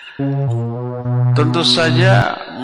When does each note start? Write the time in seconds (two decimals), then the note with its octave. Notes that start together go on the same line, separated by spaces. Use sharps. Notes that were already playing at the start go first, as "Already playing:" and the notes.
0.19 C#3
0.48 A#2
0.76 B2
1.05 B2